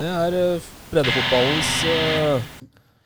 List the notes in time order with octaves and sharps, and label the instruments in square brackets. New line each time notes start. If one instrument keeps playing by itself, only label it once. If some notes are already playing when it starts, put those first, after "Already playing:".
[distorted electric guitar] E2 C3